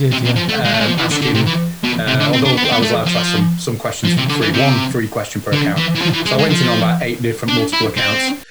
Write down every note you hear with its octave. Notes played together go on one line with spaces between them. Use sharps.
C3
C3
F3
A3
G#3
A3
G#3
F3
E3
D3
D3
C3
E3
B2
C3
D3
C4
D4
B3
C4
B3
A3
F3
F3
C3
D3
E3
C3
D3
E3
E3
F3
E3
G#3
G#3
F3
D4
E4
C4